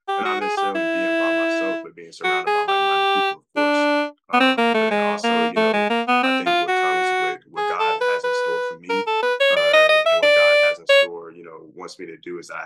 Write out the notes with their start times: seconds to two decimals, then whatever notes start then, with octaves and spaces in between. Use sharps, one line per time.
0.08 G4
0.25 F#4
0.41 G#4
0.57 G4
0.75 E4
2.24 F#4
2.47 G#4
2.68 G4
3.57 D4
4.33 B3
4.40 C4
4.58 A#3
4.74 A3
4.91 G#3
5.24 A#3
5.56 A3
5.73 G#3
5.90 A#3
6.08 B3
6.23 C4
6.46 F4
6.68 F#4
7.57 G#4
7.80 A4
8.01 B4
8.24 B4
8.89 A#4
9.07 A4
9.23 B4
9.40 C#5
9.56 D5
9.73 D#5
9.89 D#5
10.06 E5
10.23 D5
10.90 C#5